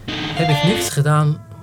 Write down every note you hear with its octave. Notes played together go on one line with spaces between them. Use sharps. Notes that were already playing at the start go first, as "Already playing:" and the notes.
D3 D#4
F5
D5 A5
F4 A4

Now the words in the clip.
heb ik niks gedaan